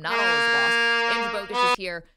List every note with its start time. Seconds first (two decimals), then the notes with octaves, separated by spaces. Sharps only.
0.09 A#3
1.52 B3